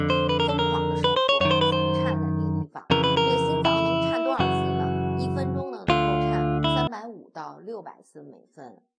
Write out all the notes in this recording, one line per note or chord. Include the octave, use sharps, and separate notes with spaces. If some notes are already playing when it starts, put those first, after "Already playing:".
Already playing: F2 D3
C5
B4
A#4
A4
A#4
B4
C5
C#5
F#2 D#3 C#5
C5
B4
C5
F2 C#3 E3 A#4
B4
A#4
E4
F#2 C#3 E3 F#4
D2 D3 F4
E4